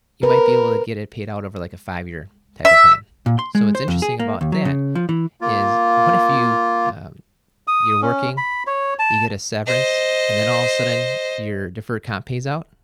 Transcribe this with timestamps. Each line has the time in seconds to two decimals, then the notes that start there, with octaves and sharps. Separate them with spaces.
0.23 A#4 B4
2.65 E5
3.26 A#2
3.39 C6
3.55 G#3
3.75 C5
3.88 F2
4.02 G#4
4.20 A#3
4.41 D#2
4.52 F#3
4.65 C#3
4.95 F3
5.09 E3
5.41 A#3 F4
7.68 D#6
8.02 C#4
8.37 B5
8.67 C#5
8.99 A5
9.67 C5 D#5